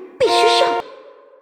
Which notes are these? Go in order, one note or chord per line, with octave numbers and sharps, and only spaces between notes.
F4 A#4